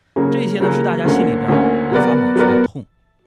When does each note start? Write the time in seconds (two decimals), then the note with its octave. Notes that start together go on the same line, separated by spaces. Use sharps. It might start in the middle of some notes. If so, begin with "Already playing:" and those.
0.16 C#3 F#3 A#3 C#4
0.60 C#3 F#3 A#3 C#4
1.04 D2 D3 A#3 C#4
1.48 D2 D3 A#3 C#4
1.92 F#3 B3 F#4 A#4 D5
2.36 F#3 B3 F#4 A#4 D5